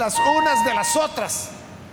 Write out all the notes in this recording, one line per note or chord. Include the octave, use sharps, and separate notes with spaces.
A#5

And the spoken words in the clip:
las unas de las otras.